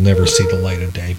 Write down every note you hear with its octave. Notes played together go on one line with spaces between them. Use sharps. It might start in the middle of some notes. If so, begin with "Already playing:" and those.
A#4
A4
A#4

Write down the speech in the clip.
never see the light of day.